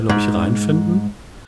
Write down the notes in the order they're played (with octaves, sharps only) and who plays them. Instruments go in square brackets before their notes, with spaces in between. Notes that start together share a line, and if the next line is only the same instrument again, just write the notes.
[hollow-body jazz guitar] G#2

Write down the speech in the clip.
glaube ich, reinfinden.